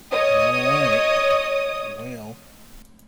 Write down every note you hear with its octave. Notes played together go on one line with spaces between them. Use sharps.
C#5 D#5 D#6